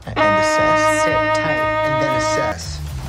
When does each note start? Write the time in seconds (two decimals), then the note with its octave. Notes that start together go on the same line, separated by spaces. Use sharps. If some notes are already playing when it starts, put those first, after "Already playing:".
0.16 D#4
1.47 D#4